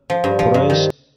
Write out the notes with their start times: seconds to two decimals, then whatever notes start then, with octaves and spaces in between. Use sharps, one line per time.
0.10 F3
0.24 G2
0.39 F3
0.54 G2
0.70 D#3